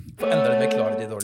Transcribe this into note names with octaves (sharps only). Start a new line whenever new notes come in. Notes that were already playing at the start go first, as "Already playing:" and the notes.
A3 B3 C#5